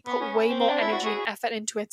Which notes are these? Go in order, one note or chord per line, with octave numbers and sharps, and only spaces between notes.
B3
C#4
C4
C4
D4
E4
F#4
G#4